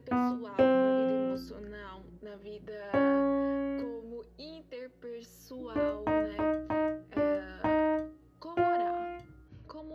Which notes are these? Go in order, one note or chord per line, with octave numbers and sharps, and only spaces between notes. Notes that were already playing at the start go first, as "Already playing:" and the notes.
B3
C4
C#4
D4
D#4
D#4
D#4
D4
D#4
F4